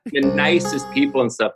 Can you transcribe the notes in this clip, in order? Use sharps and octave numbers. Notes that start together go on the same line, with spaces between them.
C2
G#4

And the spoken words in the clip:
The nicest people and stuff.